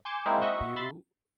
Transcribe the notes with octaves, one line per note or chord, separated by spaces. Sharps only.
G#5 C6 D6 G6 C#7 E7
G#3 A#3 C4 D#4 E4
F#4 D#5 E5 C#6
E5 B5 C6 A6